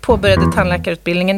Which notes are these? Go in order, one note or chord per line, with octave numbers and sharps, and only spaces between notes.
E2
F#2
E2
E2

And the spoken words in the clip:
påbörjade tandläkarutbildningen